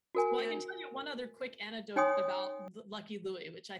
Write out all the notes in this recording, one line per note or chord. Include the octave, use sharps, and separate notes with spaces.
F#4 A#4 G#5
D#4 C#5 G5 G#5 C6 D#6